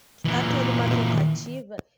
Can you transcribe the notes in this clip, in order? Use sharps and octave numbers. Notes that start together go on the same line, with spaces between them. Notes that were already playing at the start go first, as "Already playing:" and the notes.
A#2 E3